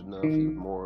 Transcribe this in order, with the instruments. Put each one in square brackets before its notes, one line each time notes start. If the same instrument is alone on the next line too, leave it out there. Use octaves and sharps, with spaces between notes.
[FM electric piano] D#3